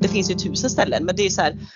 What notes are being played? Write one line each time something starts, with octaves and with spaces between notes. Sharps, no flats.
D2 G#2 F3 G3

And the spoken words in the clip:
Det finns ju tusen ställen men det är så här